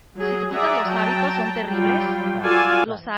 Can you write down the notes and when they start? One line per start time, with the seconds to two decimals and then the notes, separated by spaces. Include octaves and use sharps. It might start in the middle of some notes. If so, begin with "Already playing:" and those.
0.16 F#3 G#4
0.52 G#4 D5 E5 F#5 A#5
0.89 F#3 F#4 G5 A5 A#5
1.69 F#3 G3 F4 G5
2.42 F4 F#4 A4 D5 F5 G#5